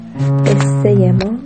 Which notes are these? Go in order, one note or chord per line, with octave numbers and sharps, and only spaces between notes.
C#3
B2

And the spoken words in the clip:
قصه ما